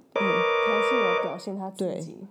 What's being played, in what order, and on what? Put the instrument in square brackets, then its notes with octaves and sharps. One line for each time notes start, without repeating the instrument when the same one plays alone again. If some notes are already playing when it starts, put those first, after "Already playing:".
[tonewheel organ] A#4 B4 C#5 D#5 D6